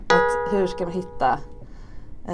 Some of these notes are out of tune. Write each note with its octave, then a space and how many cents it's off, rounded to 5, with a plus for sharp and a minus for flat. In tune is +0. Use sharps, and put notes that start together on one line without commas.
G#4 +0 B4 -40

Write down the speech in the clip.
Att hur ska man hitta